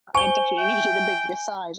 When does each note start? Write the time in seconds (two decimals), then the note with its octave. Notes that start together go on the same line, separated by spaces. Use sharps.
0.15 C5 G#5 C#6 G7
0.58 E5 G5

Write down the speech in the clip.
I definitely needed a bigger size.